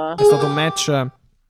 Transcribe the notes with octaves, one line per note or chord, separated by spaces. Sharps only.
G#4
A#3
G4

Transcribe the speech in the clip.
È stato un match,